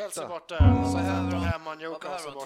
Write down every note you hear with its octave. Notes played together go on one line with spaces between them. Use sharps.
F#2 B3